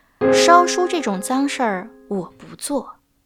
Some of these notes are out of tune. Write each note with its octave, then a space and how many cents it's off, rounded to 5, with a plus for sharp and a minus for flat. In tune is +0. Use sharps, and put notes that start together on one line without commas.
C4 +0 G#4 +0